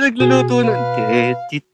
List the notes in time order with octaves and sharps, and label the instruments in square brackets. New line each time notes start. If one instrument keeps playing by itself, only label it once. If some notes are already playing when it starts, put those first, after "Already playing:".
[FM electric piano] B2 [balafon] F#4 [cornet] G#4
[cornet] B4 [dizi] F5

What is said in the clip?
nagluluto nun? Eh, cheat,